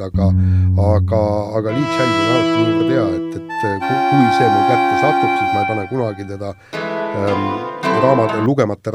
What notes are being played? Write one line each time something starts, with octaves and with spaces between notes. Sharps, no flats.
F#2
E3 E4
A5
C#4 F4 G5
E3 G#3 A3
B3 C4 F4
F#3 C4 E4 G4 A4
G#3